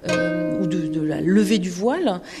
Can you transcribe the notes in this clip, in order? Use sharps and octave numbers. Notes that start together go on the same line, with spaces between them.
D#4 C5